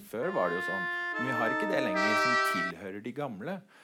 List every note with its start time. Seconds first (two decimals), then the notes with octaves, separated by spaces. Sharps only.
0.22 F4
1.14 D#4 A4
1.96 G4 E5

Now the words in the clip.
Før var det jo sånn. Men vi har ikke det lenger som tilhører de gamle